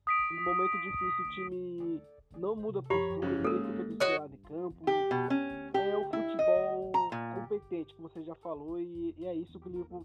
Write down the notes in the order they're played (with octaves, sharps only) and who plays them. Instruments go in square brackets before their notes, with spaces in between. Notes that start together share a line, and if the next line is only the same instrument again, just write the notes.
[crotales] D#6 B6 D7
[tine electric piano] C3
[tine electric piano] F#2 F3 [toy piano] G4 [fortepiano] C#5 A#5 B5
[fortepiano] G#2 C#3 C#4
[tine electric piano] G#3 A#3 [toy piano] A4 A#4
[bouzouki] F#4 C#5 D#5 [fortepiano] F#6
[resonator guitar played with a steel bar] G4
B2
C#4
G4
E4
D#5
A#5
A#2